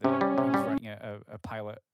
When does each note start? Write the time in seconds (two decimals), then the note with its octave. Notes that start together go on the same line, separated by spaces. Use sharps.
0.04 C3 C#4
0.21 G3
0.38 C3
0.54 G3